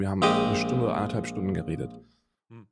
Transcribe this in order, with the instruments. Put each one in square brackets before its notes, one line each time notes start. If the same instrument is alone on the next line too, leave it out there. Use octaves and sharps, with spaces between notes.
[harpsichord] A#1 G#3 G4 G#4 D#5